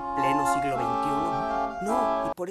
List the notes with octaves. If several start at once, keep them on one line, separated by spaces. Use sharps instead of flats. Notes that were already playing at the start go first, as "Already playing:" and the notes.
Already playing: C#4 F4
A5
F5
A3 C#4 G4 E5
G5
E5
F5
F5
A3 C#4 E4 G4 E5
C#5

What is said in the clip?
pleno siglo XXI. No. y por